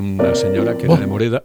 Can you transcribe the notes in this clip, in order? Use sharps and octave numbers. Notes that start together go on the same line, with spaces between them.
C3 A#4 D5
F3 C4
C3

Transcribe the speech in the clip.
una señora que Oh. era de Moreda,